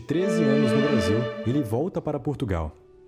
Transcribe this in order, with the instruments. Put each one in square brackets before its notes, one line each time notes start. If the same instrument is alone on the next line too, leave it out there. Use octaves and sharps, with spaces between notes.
[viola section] A3 D5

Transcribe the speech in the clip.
13 anos no Brasil, ele volta para Portugal.